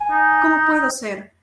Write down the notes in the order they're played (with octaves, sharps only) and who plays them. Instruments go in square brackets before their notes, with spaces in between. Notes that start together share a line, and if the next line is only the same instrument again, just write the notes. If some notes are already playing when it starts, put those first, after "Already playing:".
Already playing: [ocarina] G#5
[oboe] D#4